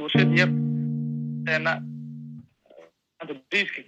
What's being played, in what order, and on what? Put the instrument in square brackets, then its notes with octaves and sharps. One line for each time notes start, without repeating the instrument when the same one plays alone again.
[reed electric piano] D3 A#3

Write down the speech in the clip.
warshad yar beriiska